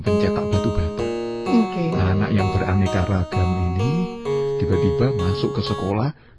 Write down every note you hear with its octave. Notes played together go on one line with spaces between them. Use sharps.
G#3
D#4
A#2
F#3
D#2
F#3
D#4
F#3
A#3
C#3
C#3
C#4
C#4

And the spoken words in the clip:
pencetak batu bata. Okay. Anak yang beraneka ragam ini tiba-tiba masuk ke sekolah